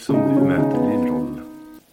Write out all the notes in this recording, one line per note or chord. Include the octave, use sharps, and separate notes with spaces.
C#3 D#4
C#3
C#3 C#4
C#3 D#4
B3
B3